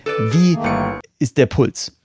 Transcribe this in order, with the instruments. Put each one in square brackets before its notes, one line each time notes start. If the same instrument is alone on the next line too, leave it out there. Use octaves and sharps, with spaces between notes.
[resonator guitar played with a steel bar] A4 B4 D5
G#4
[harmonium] D#3 A3 A#3
[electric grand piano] G1 C#7 [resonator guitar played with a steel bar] A2